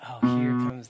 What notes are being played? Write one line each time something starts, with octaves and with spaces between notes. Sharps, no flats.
B2